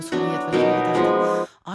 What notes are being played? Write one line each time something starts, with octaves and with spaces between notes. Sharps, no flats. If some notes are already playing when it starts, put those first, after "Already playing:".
Already playing: E4
F#3 B3 D4 F#4
B2 F#3 A#3 D#4
F3 G#3 B3